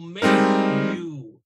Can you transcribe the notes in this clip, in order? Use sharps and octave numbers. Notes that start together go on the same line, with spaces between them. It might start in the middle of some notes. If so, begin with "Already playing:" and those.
G3 G#3 C4 D#4 A#4